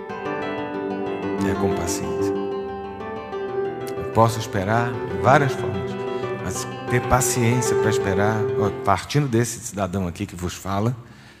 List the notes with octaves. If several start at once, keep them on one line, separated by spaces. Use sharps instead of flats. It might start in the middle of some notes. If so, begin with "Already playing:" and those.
Already playing: G3 A4
B3 C5
D3 D5
B3 E5
D3
G3
B3
F3 E5
G2 B4
G2 A4
G2 F4
F3 E5
G2
C4
G2
C4
C4
C4
A3
A3 D5
C4 D5
C4 G4
B2 G4
E3 F5
C3 E5
C3 D5
C3 B4
C3 A4
C3
B3
C3
B2 A4
G3 B4
B2 C5
B2 E5 F5
B2 E5
G3 E5
B3 E5
B2 E5
B2 D5
B2
C4 D5
C4
B2 C5
B2
B2 B4
A3
A3 A4
C3 G4
A4
C3
A3
C3
C3
C3
F3